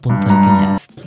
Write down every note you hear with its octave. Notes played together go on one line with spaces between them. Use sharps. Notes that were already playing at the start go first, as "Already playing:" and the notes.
G2
G2 A#5
G2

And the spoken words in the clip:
punto en el que ya es,